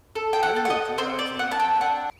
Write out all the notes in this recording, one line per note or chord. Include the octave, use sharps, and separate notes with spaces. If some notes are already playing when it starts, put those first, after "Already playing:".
A4
G5
F#5
A4
F#5
D#5
C4 C5
D5
C4 F#5
A5
G5
D4 F#5